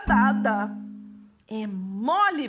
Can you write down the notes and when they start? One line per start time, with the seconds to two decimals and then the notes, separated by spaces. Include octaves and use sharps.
0.07 G#3 C4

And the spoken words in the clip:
dada. É mole,